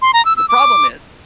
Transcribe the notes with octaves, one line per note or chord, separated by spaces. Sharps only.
C6
A#5
E6
E6
D6